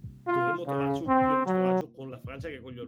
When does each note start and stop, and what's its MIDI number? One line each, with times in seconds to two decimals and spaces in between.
0.28 0.53 65
0.66 0.95 49
1.07 1.41 60
1.46 1.79 54